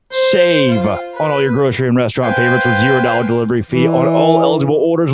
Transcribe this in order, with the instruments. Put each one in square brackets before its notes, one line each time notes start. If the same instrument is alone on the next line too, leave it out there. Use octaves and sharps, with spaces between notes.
[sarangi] C5
F4
B4
[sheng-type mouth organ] B4 C5 F5 G5 G#5 G6
[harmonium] E3